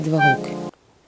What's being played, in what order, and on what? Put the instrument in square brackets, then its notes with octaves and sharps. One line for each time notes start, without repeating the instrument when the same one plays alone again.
[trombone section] D3 F3 G#3 [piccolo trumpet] G5